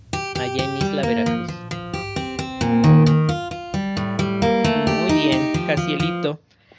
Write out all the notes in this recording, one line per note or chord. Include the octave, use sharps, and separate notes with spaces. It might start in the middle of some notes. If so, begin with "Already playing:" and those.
G4
G4
G4
G3
A#3
F3
F3
F3
G4
C4
C4
A#2
D#3
D#3
F4
F4
G3
A2
G3
A#3
A3
G4
D#4
G4
F3
F3
F3